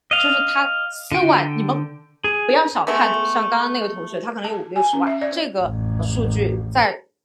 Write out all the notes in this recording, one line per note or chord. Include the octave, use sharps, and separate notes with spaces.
D#5 F5
D3 G5
G#4
G#3 A3 B3
A5
G#5
C#4
E5
D5
A1 F2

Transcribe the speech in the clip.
就是他四万，你们不要小看，像刚刚那个同学，他可能有五六十万，这个数据在